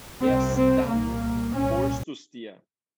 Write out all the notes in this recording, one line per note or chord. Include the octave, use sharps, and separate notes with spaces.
C2 C3 C4
C4
C2 A#2 A#3
C2 A#2 C#4